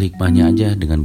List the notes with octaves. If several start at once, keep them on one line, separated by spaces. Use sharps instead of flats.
F#3
B3
E4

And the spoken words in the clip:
hikmahnya aja dengan